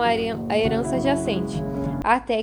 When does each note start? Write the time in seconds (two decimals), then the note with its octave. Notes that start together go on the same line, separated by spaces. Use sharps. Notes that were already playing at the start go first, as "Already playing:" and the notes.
0.05 F#2 F#4
0.34 F#1
0.65 C#3 F#4
0.84 E4
0.95 F#2
1.05 E4
1.25 G#3
1.55 C#3
1.74 C#4
1.84 C#3 D4